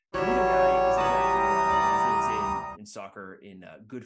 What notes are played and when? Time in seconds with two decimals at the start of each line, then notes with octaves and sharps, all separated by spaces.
0.14 A1 C3 E3 F#3 G3 C#5 E5
0.98 B4 C#5 A5 A#5 D#6
1.69 D2 D5 F#5 D6